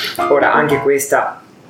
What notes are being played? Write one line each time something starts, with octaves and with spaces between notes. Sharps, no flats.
F4 F5 D6 D#6
D#4 F#5
A#3
B1